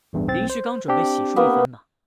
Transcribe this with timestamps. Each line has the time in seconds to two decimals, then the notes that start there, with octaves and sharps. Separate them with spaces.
0.13 A1 E2 G2
0.28 B1 C4 A6
0.50 C5
0.88 C4 D4 G4
1.36 A#3 B3